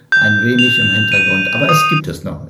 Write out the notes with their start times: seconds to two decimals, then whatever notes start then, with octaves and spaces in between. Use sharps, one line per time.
0.12 G6
0.59 F7
1.12 D#7
1.69 D#6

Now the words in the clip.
ein wenig im Hintergrund. Aber es gibt es noch.